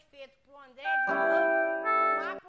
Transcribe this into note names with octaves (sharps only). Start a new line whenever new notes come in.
G5
G3 C#4 E4 G5
A4